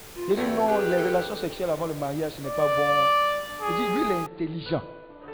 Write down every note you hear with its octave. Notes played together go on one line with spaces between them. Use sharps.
F4
E2 A3 C4
C4 G4 G#4 B4
A4
D5
G#4